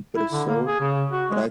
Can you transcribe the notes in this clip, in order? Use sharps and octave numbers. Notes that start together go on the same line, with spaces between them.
E4
D3
A#3
G#4
C#3
F#4
G#3